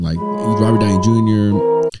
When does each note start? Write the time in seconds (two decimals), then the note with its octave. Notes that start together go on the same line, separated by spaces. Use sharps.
0.17 F3 F#3 G#3 B5
1.51 E3 C4 A#4 A#5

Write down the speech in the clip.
Like Robert Downey Jr.,